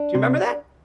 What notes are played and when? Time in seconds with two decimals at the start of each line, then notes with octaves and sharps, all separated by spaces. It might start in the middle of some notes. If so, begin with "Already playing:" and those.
Already playing: D4
0.15 C3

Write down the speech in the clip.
Do you remember that?